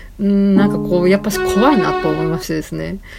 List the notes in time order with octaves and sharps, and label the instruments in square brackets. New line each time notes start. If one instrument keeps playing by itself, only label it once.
[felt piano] D3 G#3
[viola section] F#4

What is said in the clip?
んなんかこうやっぱし怖いなと思いましてですね。